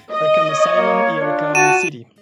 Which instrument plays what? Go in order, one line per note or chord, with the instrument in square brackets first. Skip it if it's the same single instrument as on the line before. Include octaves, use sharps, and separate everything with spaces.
[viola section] D#5
[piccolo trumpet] C#5
[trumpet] A#3
[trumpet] D4 [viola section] F4
[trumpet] F#4 [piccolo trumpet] A5 [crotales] D#7 E7